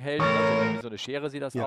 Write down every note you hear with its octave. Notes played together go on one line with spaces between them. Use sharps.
E3 A3 A#4 C#5 C#6 A6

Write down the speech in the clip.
hält, ne? so eine, wie so eine Schere sieht das ja.